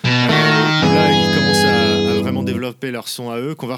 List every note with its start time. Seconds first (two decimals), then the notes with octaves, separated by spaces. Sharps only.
0.05 B2
0.29 D#3 A3 F#4
0.82 E2 G2 E3 G#4